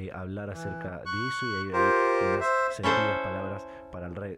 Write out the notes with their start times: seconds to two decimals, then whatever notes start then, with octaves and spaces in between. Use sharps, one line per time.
0.52 E3
1.06 C#6 F#6
1.73 F4 G4 A#4 C5
2.40 C5 E5
2.83 C#4 E4 A4 C5